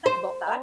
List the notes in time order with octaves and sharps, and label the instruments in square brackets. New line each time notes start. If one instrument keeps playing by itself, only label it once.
[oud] C5